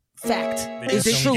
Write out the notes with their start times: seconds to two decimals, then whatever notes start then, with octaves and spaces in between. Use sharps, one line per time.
0.24 A#3 G#4 C#5 E5
0.86 C4